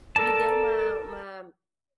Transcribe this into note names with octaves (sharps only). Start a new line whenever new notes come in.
A4 A#4 D5 A5